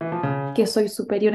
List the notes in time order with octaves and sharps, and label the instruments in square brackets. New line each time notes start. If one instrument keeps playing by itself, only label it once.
[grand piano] E3
F3
C#3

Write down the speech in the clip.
que soy superior.